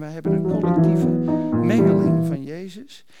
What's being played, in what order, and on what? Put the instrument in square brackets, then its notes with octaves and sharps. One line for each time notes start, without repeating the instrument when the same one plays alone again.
[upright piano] E3 [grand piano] G3
[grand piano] F#3
[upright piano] D4
[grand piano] F3
[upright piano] E3
[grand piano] F#3
[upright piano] B3
D#4
A#2
[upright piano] E3 [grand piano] G3
[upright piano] E3